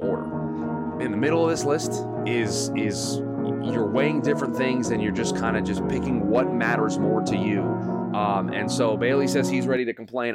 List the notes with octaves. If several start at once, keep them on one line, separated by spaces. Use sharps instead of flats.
E2 D#3 A#3 D#4
E2 D#3 A#3 D#4
E2 D#3 A#3 D#4
E2 D#3 A#3 D#4
A#2 G#3 D#4 F#4
A#2 G#3 D#4 F#4
A#2 G#3 D#4 F#4
A#2 G#3 D#4 F#4
A#2 G#3 C#4
A#2 G#3 C#4
A#2 G#3 C#4
A#2 G#3 C#4
D#3 A#3 E4 B4
D#3 A#3 E4 B4
D#3 A#3 E4 B4
D#3 A#3 E4 B4
D#2 C#3 F#3
D#2 C#3 F#3
D#2 C#3 F#3
D#2 C#3 F#3
D#3 F#3 C#4 F#4
D#3 F#3 C#4 F#4
D#3 F#3 C#4 F#4
D#3 F#3 C#4 F#4
A#2 F#3 A#3 E4
A#2 F#3 A#3 E4
A#2 F#3 A#3 E4
A#2 F#3 A#3 E4
B2 F#3 C#4
B2 F#3 C#4
B2 F#3 C#4
B2 F#3 C#4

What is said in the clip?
order. Man, the middle of this list is is you're weighing different things and you're just kind of just picking what matters more to you um, and so Bailey says he's ready to complain.